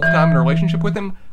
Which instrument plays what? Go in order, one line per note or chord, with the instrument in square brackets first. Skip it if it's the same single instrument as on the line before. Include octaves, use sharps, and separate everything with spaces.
[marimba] E3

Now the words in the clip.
the time in a relationship with him,